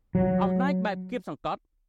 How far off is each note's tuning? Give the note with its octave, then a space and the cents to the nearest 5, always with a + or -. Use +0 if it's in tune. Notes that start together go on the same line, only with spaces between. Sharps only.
F#3 +0